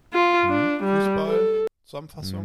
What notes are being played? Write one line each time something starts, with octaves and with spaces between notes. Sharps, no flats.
F4
D4
G3
A4